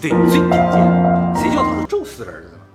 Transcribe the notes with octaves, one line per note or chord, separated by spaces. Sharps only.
F2 F3 A#3 A#4
C5
F5
F2 F3 A#3 F5
F5
F2 D#3 A#3 A#5
C6